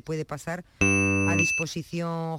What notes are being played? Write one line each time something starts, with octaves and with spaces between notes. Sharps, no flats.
G2 E7
E7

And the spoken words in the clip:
puede pasar a disposición